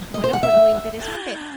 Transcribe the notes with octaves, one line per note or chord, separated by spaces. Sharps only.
D#5
C5
F#5
E5